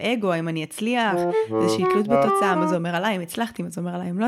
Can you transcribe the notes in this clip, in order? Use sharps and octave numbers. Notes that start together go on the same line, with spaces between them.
F3
A4
A2
F#4
C#3
G4
D#4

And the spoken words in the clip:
אגו, האם אני אצליח, איזושהי תלות בתוצאה, מה זה אומר עליי, אם הצלחתי, מה זה אומר עליי, אם לא